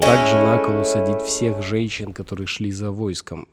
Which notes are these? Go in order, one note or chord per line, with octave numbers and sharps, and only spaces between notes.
G#3 A3 C#4 E4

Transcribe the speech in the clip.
А также на кол усадить всех женщин, которые шли за войском.